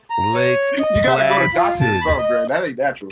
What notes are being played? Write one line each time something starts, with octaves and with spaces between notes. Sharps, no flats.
A#5
C#5
D#5
E5
B5
F4
A5
B5
D#5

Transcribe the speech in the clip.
Lake You gotta go to doctor or Placid. something, bro. That ain't natural.